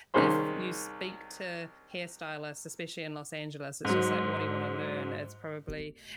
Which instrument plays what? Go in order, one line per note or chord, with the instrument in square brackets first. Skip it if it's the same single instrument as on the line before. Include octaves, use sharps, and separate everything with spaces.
[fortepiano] C2 D#3 C#4 G#4 C5 B5
[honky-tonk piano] G#2 F#3